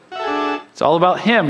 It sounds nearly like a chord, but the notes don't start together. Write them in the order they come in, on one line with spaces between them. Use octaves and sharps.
F#4 E5 A4 G#4 D4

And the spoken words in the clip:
It's all about him.